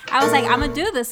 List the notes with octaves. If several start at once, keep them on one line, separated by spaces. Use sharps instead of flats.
A#2 A3 A#4 D5